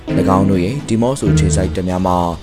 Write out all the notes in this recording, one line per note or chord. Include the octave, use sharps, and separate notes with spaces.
D#3 A3 C4 D#4
D#2 D#3 A3